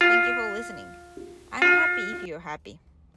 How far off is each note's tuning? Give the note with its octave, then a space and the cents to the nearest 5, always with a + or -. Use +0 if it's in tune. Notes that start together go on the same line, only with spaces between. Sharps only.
F4 +5
F4 +30